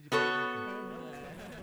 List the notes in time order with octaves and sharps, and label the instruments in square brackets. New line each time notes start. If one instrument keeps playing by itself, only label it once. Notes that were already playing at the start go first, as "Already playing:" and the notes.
[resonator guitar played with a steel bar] B3 F#4 A4 C#5